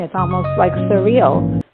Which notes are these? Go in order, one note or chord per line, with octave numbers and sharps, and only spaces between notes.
G#1 F#2 C#3 D#6
C#6
D#5 D#6
A#2 F#3 C#4
A#1 G#2 E3 A#3 C#4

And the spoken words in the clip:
It's almost like surreal.